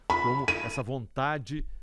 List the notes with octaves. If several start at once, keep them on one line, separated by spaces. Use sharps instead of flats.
B5
D#7